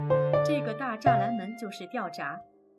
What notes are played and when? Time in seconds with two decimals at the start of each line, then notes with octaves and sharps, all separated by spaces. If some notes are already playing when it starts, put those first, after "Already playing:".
Already playing: D3
0.10 C5
0.33 D5
1.06 C3 F5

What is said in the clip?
这个大栅栏门就是吊闸。